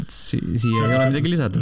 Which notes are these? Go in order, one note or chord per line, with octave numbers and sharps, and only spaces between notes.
E6
C6
E5